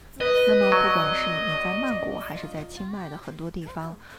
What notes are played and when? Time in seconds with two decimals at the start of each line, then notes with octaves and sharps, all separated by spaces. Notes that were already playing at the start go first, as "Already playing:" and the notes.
0.21 B4 D#5
0.72 F#3 D5